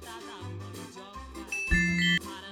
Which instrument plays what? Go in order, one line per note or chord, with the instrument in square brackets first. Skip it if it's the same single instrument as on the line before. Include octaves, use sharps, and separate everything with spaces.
[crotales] E7
[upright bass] F3 [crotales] A6 C7
[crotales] B6 G7